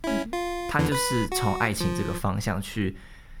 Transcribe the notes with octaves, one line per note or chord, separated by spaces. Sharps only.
C#4 E4
F4
E2 D3 E3
B4 B5
F#4
F3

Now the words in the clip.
嗯，它就是从爱情这个方向去，